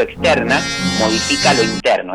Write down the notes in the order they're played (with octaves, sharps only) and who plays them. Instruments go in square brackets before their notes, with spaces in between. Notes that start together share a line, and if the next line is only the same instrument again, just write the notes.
[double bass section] F2 C#3 F3 A#3 C#4
[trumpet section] A#3
[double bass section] F2 C#3 F#3 C4
[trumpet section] C4
[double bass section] C3 F#3 C#4